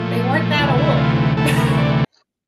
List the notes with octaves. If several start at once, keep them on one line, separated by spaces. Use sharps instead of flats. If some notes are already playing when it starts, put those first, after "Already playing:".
Already playing: A#2 F3 A3
D2 C3 E3 A3 E4
E4
F4
D2 C3 E3 A3 A4
A#4
D5